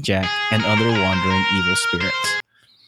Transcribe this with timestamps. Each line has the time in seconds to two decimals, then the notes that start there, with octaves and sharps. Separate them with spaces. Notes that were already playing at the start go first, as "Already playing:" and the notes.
0.24 G#4
0.60 A#4
0.77 C5
0.89 G#4
0.95 A#4
1.12 C5
1.30 A#4
2.01 C5
2.25 G#4